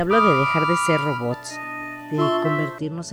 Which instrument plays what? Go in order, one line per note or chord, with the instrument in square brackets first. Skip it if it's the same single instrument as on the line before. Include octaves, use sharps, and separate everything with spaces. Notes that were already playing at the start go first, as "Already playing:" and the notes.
[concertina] B5 F6 [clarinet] D6 [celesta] D#6
[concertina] A5
[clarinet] D4 [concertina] D#5
[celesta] F4 C#6 [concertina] E5 C6
[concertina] C5 [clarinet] E5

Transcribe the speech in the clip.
hablo de dejar de ser robots, de convertirnos